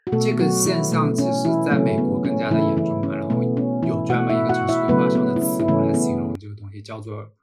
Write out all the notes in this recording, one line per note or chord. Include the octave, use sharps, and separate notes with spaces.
F#4
B2 A3 A4
F#3 F#4
E3 E4
B2 A3
C#4
E3 E4
C#3 F#3 A3 C#4
B3
C#4
C#3 E3 A3 E4
E3 E4
C#4
B2 A3 B3
C#4
E3 E4
B2 A3 F#4 F#5
E4 E5
F#4 F#5
E4 E5
C#3 F#3 A3 B3 B4
B3
E4
C#4
E4
C#3 E3 A3 C#4
B3